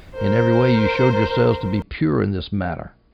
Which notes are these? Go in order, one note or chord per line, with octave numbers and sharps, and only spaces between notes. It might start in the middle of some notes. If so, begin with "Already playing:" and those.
A#4 C5